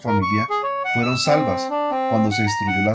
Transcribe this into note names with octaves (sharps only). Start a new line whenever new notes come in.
A#4
C#6
G#4
C#5
F#5
E6
C4
D4
C4
F#5
A#5
F#5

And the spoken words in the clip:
familia fueron salvas cuando se destruyó la